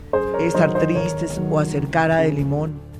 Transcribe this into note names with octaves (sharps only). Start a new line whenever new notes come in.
F#2 G#4 C5
A#4 C#5
D#3 F#3 C5 D#5
C5 D#5
D#2 A#4 C#5
D#3 F#3
C#2
C#3 F3